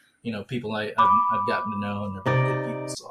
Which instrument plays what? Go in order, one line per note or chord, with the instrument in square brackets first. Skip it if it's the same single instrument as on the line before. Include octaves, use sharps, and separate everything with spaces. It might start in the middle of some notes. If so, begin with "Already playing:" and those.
[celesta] B5 D6
[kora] C3 D#4 D5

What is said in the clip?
you know people I, I've I've gotten to know, and they're both good people. So